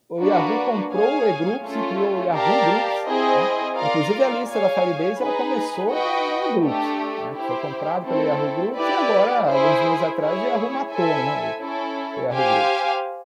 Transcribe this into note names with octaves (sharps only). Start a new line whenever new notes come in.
A#3 D4 F#4 B4
G#4 C#5 F5 G#5
A3 C#4 F4
G4 A#4 D5 F5 A5
C4 E4 G#4 C5 D#5
F4 A#4 D5 F5
G#4 C#5 F5 G#5
D#4 G#4 B4
F#4 B4 D#5 G5
A3 D4 G4
E4 G4 C5
A3 C4 E4 A4
E4 G4 B4 D5
E4 G#4 C5
E4 G#4 C#5
E4 A4 C5 E5 G#5
C#4 E4 A4
G4 C5 F5 G#5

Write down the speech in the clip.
O Yahoo comprou o e-groups e criou o Yahoo Groups. Né? Inclusive a lista da Firebase ela começou no, no e-groups, né? que foi comprado pelo Yahoo Groups e agora, alguns meses atrás, o Yahoo matou né? o, o Yahoo Groups.